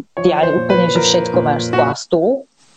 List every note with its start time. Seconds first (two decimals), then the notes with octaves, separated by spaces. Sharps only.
0.17 F3 C#5
0.43 C5
0.56 A#2
0.70 B4
0.95 F3 A#4
1.34 A#2
1.73 A#2 F#4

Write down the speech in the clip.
ja úplne, že všetko máš z plastu,